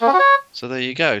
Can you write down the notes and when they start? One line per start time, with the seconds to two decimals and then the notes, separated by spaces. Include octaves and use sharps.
0.01 A#3
0.07 C#4
0.13 F#4
0.20 C#5